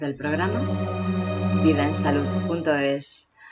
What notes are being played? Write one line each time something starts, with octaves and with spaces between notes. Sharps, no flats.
G2 F#3 D#5 D#6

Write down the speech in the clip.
del programa, vidaensalud.es